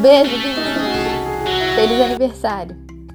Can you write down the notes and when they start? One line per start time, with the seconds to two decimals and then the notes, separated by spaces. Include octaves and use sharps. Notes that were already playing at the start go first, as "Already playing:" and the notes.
Already playing: C#4
0.25 A3
0.57 D#4
0.65 C#4
0.75 D#4
0.80 G#4
0.86 F#4
0.96 G#4
1.05 A4
1.25 G#4
1.41 G#4
1.45 F#3 F#4
1.60 E4
1.72 F#4
1.87 F#4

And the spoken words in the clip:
beijo, Vincent. Feliz aniversário.